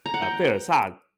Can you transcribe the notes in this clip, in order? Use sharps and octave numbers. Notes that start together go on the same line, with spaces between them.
A#5
F#5
G5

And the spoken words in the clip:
呃贝尔萨